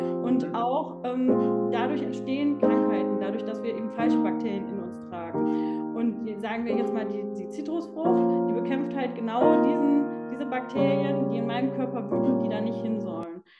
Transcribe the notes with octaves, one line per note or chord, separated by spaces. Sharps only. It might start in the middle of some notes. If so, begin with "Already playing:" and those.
Already playing: F3 C4 G4
A#2 G#3 C4 F4
G#3 C4 D#4
D#3 A#3 D#4
D#3 A#3 D#4 G4 A#4
G#3 C4 G4
F3 A#3 C#4 F4 A#4
D#3 A#3 F4 A#4 D#5
C#3 G3 C#4
A#2 G3 A#3 C#4 F4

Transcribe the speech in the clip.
Und mhm. auch ähm, dadurch entstehen Krankheiten, dadurch, dass wir eben falsche Bakterien in uns tragen. Und sagen wir jetzt mal, die, die Zitrusfrucht, die bekämpft halt genau diesen, diese Bakterien, die in meinem Körper wüten, die da nicht hin sollen.